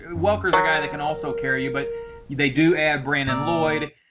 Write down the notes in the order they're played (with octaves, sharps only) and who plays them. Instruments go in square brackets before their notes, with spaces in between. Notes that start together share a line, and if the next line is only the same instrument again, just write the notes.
[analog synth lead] F#2
[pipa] F#3 [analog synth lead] A#4
[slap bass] A#2 C#3 A#3 [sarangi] D5 [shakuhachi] A#5 [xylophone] E6 A#6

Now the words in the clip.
Welker's a guy that can also carry you, but they do add Brandon Lloyd.